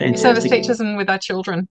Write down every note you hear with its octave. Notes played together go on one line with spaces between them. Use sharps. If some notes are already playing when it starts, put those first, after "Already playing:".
Already playing: B2 F#3 A3
A4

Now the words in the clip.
service teachers and with our children.